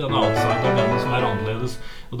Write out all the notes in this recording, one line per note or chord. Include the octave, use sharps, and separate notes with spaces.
A2
C#5 E5
B1 D5 F#5
E5 G5
G3 D5 F#5
C#5 E5
B1 B4
B4
A3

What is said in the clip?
den outsideren, denne som er annerledes. Og